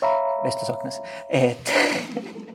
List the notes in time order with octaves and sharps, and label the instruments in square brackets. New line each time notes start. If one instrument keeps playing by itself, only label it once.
[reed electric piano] C#5 E5 F5 A#5 B5